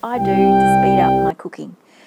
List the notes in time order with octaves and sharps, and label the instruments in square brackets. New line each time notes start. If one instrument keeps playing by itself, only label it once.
[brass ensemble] C2 C3 G3 G5